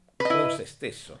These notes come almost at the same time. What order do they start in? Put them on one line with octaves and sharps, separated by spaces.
B4 D#5 E4